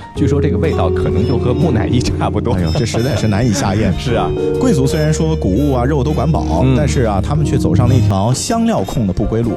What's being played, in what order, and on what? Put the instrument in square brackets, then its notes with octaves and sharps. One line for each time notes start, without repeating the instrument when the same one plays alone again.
[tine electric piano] F2 G#4
F#3
F2 F#4
D3
F#3 F4
D4
F2
D#4
F2
D3
G#3
D3
G#3 F4
D3
G#3
D#2
D3 F#4
D3 A#4
D2
D3
D2
D3
D2 F4
F#3
D2 D#4
D3
G#2
G#3
F4
F3 D#4
G#2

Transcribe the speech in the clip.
据说这个味道可能就和木乃伊差不多。哎呦，这实在是难以下咽。是啊，贵族虽然说谷物啊、肉都管饱，嗯但是啊，他们却走上了一条香料控的不归路。